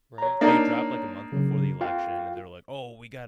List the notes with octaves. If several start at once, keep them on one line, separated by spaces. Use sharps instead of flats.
C#5 A#5
A#3 D4 D#4
C#3 F#3
F4 F5 G5